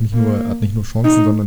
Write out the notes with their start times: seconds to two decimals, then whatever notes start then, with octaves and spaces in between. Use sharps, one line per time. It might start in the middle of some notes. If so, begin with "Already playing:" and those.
0.14 A#3
1.05 D#4